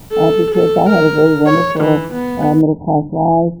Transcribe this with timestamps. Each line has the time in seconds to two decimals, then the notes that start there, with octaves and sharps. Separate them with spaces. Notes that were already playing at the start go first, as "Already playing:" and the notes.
0.12 A4
0.55 A4
0.89 A#4
1.46 C#5
1.80 E3
2.13 B3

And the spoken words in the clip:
uh, because I had a very wonderful uh, middle class life.